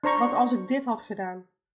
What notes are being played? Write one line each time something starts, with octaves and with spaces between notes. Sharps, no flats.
D4 C5 A#5 C#6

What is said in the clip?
Wat als ik dit had gedaan?